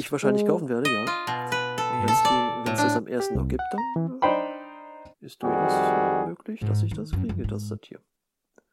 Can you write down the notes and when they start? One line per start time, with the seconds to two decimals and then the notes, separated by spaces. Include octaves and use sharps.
0.23 G#3
0.85 D#5
1.07 F4
1.27 B2
1.52 B4
1.78 A4
2.08 A4
2.25 D5
2.66 A2
2.78 D4
3.20 G4
3.35 C2
3.59 F#5
3.78 A#5
3.96 E3
4.22 D4 D#4 C5 G5 B5
5.43 F2 D#3 G3 F#4 G#4
6.61 G#2
6.91 D#3
7.13 F#2
7.29 F#2
7.44 G#2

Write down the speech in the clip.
ich wahrscheinlich kaufen werde, ja. Und wenn es die, wenn es das am ersten noch gibt, dann äh, ist durchaus äh, möglich, dass ich das kriege, das Set hier.